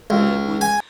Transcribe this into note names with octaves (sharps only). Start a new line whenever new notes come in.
C#2
G#5